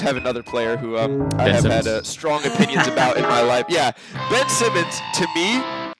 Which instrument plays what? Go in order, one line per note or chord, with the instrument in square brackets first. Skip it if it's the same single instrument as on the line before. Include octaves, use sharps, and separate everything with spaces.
[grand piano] D#7
B5
E5
C#3
G#1
F#1
[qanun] A#3
D#4 C#6
G#4 D5 E5
[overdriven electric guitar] C2 C5
A5 A#5
C4 E4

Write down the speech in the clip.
have another player who um i Ben have had uh, strong opinions about in my life yeah ben simmons to me